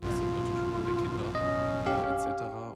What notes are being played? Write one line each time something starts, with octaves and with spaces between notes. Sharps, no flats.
A1 F#2 B2 F4
C#4 D#5
G4 F5